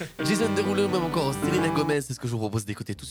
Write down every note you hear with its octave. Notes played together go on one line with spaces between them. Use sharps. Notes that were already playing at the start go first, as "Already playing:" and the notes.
D#3 G3
G2
B3
D3
G3
G2
D3
D#3
E3 G3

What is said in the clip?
Jason Derulo même encore Selena Gomez, c'est ce que je vous propose d'écouter tout de